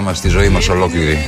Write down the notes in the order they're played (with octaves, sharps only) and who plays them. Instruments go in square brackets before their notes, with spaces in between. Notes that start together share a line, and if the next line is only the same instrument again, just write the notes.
[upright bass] E1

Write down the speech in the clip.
μας, τη ζωή μας ολόκληρη.